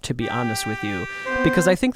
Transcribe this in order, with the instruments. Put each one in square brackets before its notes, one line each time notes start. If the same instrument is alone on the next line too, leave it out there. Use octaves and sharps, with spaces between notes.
[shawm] G4 [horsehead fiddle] G5
[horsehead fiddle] B3 C4 [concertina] C5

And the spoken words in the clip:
to be honest with you because I think